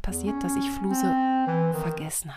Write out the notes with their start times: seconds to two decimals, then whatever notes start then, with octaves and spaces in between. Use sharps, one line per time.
0.07 E2
0.27 C#4
0.89 C4
1.47 E3
1.73 D#3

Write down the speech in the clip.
passiert, dass ich Fluse vergessen